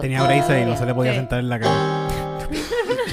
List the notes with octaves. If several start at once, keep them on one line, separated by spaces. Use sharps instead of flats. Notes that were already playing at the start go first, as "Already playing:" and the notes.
E4 F4
D#3 G3 C4 C#4 C#5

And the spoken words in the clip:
Tenía braces y no se le podía Sí. sentar en la cara.